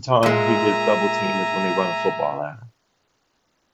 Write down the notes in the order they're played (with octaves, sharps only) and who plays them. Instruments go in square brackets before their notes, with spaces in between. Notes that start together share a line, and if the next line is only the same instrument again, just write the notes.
[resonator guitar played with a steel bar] A#2 G#3 [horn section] E5 G#5 A#5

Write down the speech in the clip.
Tom he gets double teamed is when they run a football at him.